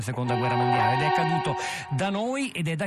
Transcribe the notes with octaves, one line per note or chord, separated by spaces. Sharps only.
F#4 G5 A#5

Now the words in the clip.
seconda guerra mondiale ed è accaduto da noi ed è da